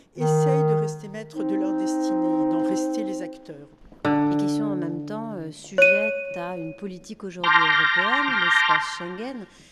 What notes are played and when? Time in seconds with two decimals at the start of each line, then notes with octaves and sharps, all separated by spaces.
0.18 D#3
1.35 C4 D#4
4.05 D3
5.78 C#5 D#7
7.44 A5 C6 D6 F6 G6 A#6